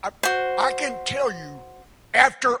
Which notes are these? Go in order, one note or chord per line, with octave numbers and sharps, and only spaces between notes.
F#4 C5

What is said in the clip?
I, I can tell you, after